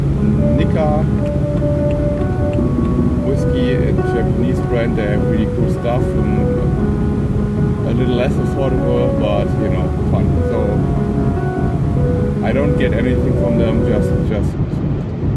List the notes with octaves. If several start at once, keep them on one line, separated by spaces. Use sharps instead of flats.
G#3
D4
G#3
G#3
G#3
D4
D4
D4
D4
D4
F#4
D4
B2
B2
B2
D4
B3
B3
F#3
F#4
F#3
F#3
F#4
F#4
F#4
B3
B3
F#3
F#4
F#3
F#4
B3
F#4
G#3
G#3
G#3
G#3
G#3
G#3
F#4
G#3
F#4
F#4
C#4
C#4
C#4
F#4
C#4
F#4
G#3
C#3
B3
F#4
C#3
G#3
C#3
F#4
C#3
C#3
B3
G#3
G#3
B3
G#3
B3
F#3
D4
F#3
B3
F#3